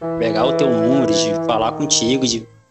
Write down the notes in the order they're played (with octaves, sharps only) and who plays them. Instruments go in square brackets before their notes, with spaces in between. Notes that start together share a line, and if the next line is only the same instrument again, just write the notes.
[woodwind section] E3
D#3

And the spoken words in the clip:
pegar o teu número, de falar contigo, de